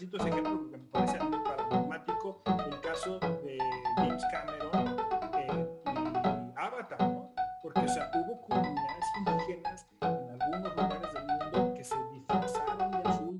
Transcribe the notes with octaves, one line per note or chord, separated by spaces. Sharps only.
A2 E3 E4
D#4
D#4
B2 F#3 C#4
C#4
D#4
A4
G#4
A4
B2 F#3
A4
A2 F#3 C#5
D#5
C#5
B4
C#5
E5
C#3 E3 B5
A5
B5
A5
B2 F#3 G#5
E5
F#5
E5
D#5
D#5
B2 F#3 D#5
B4
A4
F#4
E4
F#4
C#3 E3
C#4
D#4
E4
F#4
C#3 F#3 E5
B2 F#3
F#5
B2 F#3 G#5
F#5
E5
F#5
B2 F#3 G#5
B5
A5
B5
A5
B5
C#3 E3 A5
B5
G#5
C#3 E3 F#5
F#5
E5
D#5
C#3 F#3 D#5
C#5
D#5
E5
F#5
D#5
B2 F#3 B4
A4
C#3 F#3 G#4
B4
A4
G#4
F#4
F#4
A2 F#3 G#4